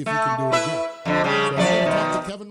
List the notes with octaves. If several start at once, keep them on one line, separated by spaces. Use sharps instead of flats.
A3
E4 B4 E5
F2 D3
C#3 G3
F#2 F3 D5
B2 D#3